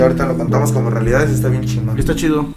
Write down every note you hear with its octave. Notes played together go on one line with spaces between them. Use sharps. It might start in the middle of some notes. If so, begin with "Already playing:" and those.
Already playing: E3 B3 E4
B2 G#3 D#4 A4
C#2 B2 G#3 D#4
E3 A3 C#4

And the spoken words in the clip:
ahorita lo contamos como realidades, está bien chingón. Está chido.